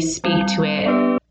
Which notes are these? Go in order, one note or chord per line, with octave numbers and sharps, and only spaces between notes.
G3 C4 E4
B3 D4 G4 B4 D5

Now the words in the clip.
speak to it,